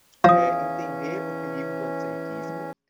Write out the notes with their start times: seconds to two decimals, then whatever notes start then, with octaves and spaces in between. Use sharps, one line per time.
0.24 E2 F3 C#4 F5 D#6